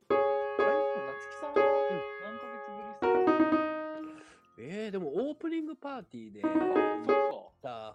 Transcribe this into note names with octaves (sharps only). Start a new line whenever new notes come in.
G#4 C#5
G#4 C#5
G#4 C#5
F#4 A#4
F#4
D#4
D#4
D#4
D#4
D#4
F#4
D#4 G#4
G#4 C#5